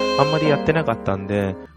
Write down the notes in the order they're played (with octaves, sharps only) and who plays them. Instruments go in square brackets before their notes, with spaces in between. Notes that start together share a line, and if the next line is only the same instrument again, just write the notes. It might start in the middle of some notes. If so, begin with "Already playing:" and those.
Already playing: [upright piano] G#3 C4 [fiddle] C5
[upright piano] G3 A#3
G3 A#3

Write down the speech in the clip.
あんまりやってなかったんで、